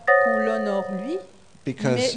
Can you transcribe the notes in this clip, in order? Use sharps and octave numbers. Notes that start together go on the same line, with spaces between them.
C5 C#5 F#5 D#6 A6 A#6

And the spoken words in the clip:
qu'on l'honore lui, mais